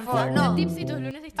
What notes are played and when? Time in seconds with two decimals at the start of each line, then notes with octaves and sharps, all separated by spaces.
0.12 C3
0.36 F2
0.58 E3
0.81 C3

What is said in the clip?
confort. No, De tips y tus lunes distintos.